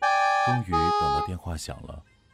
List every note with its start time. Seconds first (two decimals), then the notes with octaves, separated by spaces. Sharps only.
0.02 D5 G5 G#5
0.72 G#4